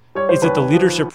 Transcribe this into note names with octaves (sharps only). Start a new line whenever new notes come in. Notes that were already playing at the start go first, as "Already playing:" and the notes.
G3 C#5
C5
D#2 B4 C#5
F3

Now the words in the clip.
is it the leadership